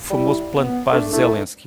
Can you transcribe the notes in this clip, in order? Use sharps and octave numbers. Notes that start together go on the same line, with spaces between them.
G3 E4
B3
A3 D4
A3 E4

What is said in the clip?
famoso plano de paz de Zelensky.